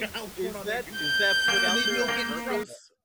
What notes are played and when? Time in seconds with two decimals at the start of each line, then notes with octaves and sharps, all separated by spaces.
0.96 G6
1.48 A#3
2.08 A#3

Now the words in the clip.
child is that is that put out there on purpose